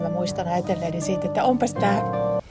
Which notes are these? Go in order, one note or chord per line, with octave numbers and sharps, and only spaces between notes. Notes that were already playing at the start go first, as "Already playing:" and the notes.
Already playing: A2 G3 D4 D5
G2 D3 F#3 A3
D#4 D#5
D4 D5
A#2 F#3 A3 C4 C5
D4 D5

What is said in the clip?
mä muistan ajatelleeni siitä, että onpas tämä